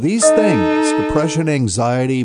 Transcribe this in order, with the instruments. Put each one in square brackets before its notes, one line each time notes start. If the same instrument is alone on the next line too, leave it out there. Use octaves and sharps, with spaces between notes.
[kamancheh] D#4 A4 [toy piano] D#5 D#6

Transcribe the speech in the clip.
these things, depression, anxiety,